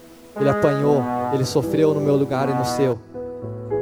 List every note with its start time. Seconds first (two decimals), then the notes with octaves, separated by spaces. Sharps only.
0.36 G#3
0.82 B2
1.67 G3
2.33 B2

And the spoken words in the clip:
ele apanhou, ele sofreu no meu lugar e no seu